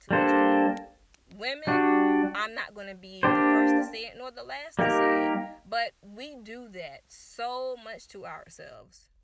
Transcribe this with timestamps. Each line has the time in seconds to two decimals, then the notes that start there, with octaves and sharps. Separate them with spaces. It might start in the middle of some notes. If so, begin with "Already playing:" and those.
0.11 G3 A#3 D4 A4 C5
1.67 G3 D4 F#4
3.23 A#3 D4 G4 C5
4.79 G3 A#3 D#4 G4 A#4